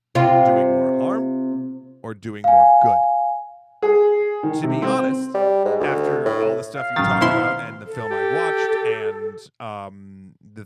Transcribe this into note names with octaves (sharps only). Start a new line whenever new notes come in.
C3 F4
F5 G#5
G#4
D#3
C3
C4
G3
G#2
D2
A2
F5
A1 F#2 D#3 A6
B2 E4 C5 C6
A4
G4